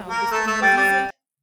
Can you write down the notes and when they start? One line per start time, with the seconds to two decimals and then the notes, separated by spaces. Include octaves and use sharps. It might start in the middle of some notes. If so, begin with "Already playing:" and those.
0.09 A#3 A#4
0.31 A3 A4
0.47 A3 A4
0.62 G3 G4
0.77 G3 G4